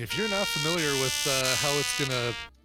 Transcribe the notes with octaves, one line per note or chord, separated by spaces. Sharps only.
A#4
D4
B3
A#3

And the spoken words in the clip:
If you're not familiar with uh, how it's gonna